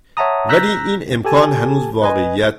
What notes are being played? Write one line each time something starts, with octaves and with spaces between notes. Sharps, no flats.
C#5 E5 F#5 A5 A#5 D#6
A#5 E6 F#6 G6 A#6 B6
G4 A4 G#5 A5
B4 D#5 G#5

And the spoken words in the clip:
ولی این امکان هنوز واقعیت